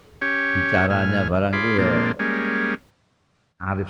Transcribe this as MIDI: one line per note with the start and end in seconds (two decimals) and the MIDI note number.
0.22 0.86 61
0.22 0.86 67
0.22 0.86 73
0.90 1.28 45
0.90 1.28 80
0.90 1.28 89
1.53 1.77 65
1.53 1.77 68
1.53 1.77 83
1.53 1.77 84
1.53 1.77 86
1.78 2.12 46
1.78 2.12 53
1.78 2.12 56
1.78 2.12 58
1.78 2.12 60
1.78 2.12 62
2.19 2.75 55
2.19 2.75 56
2.19 2.75 58
2.19 2.75 61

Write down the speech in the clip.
bicaranya barang itu ya arif